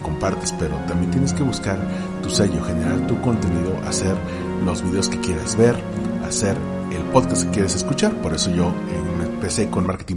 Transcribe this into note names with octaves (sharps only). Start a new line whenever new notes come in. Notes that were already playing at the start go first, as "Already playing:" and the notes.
Already playing: D#3 F#3 A#5
F#2 F3 G#5
F2 C#3 F3 F#5
G#2 F3 F5
F#2 D#3 F#3 C#5
A#2 F3 D#5
F2 C3 D#3 F#3 F5
G#2 D#3 F#3 C#5
F2 D#3 F#3 C5
A#2 A#4
F#3
A#2 F#3 A#4
G#2 F3 C#5
A#2 F#3
F#2 C#3 F#3
F2 C3 F3 D#5
A#2 F#3
G#2 F3
G#2 D#3 F#3 C5
A#2 F3 C#5